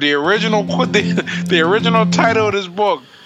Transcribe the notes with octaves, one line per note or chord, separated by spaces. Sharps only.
E4
F3 D4
C3 C4
F3 B3
C3 B3
F3 A3
F3 B3
F3
C3
C3 E4
F3 F4
F3 G#4
C3 A4
A2 G#4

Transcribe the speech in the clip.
the original the, the original title of this book